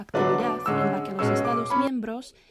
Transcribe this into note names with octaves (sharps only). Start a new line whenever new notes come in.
D3 F#3 B3 D4
D6
D3 G#3 C#4 E6
B2 G#3 C#4 E6
D6
C#4 B5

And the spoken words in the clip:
actividad en la que los Estados miembros,